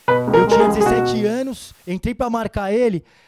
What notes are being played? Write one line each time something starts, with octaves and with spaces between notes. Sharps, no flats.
B2 B4
C#2
A#4
G#3 A#4
G#4
C#2
G#4
B2 F#4